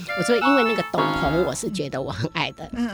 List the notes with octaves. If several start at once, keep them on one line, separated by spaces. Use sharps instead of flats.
D5 F5 C7
F#5 G#5 A#5 C#6 E6
A4
G#1 C#4 F5 A#5 C#6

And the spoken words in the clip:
我说因为那个斗篷，我是觉得我很爱的